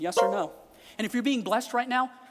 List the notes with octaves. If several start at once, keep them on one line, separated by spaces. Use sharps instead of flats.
A#4 C5 C#5 F5 A#5 C6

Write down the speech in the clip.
Yes or no? And if you're being blessed right now,